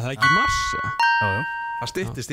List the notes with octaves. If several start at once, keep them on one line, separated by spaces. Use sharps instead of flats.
C#6 F#6 B6
A#5 G6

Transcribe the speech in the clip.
það er ekki í mars eða? Já, já. Það styttist